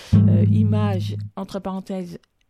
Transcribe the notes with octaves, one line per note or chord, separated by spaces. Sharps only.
G#2 E3 G3 A3